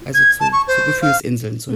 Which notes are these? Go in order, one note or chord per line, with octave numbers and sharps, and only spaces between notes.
G#6
A5
C#6
C5
F5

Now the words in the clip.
Also zu, zu Gefühlsinseln zu mhm.